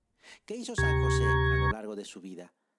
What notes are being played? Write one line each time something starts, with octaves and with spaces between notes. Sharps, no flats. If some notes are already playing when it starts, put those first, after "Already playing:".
D2 C3 G4 A#5 C#6 G#6